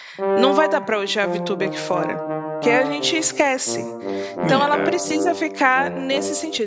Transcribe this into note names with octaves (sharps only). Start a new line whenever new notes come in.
G3
F3
D#3
D#3
D#3
D3
C3
A#2
G2
F2
G2
G2
F2
G2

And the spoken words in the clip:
Não vai dar para odiar a VTube aqui fora, que a gente esquece. Então, ela é. precisa ficar nesse sentido.